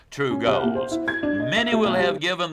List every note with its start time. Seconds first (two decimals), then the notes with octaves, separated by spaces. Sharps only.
0.31 C#4
0.47 C2
0.64 A#2
0.75 C5
0.91 E4
1.08 G#6
1.23 D4
1.40 D#5
1.57 E5
1.72 A3
1.85 B1
1.98 G3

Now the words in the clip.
true goals. Many will have given